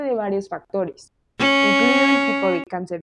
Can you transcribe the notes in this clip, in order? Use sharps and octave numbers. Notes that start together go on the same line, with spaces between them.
C#4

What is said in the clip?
de varios factores, incluido el tipo de cáncer